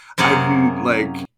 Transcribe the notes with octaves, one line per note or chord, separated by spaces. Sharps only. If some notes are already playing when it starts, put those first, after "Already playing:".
F#2 C3 A#3 G#4 F#5